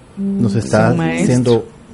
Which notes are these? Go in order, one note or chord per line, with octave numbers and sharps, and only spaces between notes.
G3
C2
E2